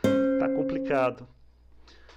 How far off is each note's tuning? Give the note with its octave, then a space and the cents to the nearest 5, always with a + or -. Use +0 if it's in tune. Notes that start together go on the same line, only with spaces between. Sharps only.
C#4 -20 C5 +0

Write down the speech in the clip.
tá complicado.